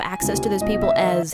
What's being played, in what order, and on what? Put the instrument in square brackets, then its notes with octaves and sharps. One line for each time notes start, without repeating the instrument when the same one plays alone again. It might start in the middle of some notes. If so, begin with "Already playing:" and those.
Already playing: [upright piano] G#5
D#2 C#3 E3
B1 B2 D#5
E5
D#3